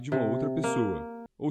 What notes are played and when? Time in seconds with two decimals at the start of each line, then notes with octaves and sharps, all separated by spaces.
0.12 C3
0.64 A#3